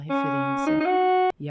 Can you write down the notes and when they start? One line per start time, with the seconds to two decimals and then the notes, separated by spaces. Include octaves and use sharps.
0.10 C#4
0.67 D#4
0.81 D#4
0.85 F#4